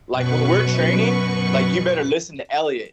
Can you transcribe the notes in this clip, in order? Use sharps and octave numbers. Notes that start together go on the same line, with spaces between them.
F#2 B2 B4 C#6